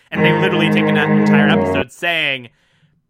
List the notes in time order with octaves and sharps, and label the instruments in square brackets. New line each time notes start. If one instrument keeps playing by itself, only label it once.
[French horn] G#2 [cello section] D#3 G#3
[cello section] D#3 G#3
[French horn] F#2 [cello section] F#3 A#3